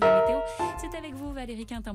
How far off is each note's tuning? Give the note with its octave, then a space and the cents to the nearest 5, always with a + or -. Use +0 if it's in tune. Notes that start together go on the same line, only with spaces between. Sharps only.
A#4 +0 E5 -25
F4 +0 A5 +0